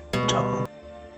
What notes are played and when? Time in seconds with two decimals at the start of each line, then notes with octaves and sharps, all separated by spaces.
0.13 B2 G3
0.23 G#3
0.32 G3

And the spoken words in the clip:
肠。